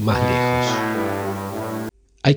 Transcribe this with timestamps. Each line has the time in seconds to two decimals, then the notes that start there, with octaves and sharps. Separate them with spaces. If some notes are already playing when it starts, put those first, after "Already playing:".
0.09 B2
0.65 A2
0.95 G2
1.24 G2
1.52 A2